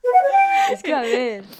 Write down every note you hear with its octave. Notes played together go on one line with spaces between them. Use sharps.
B4
F#5
C#5
G5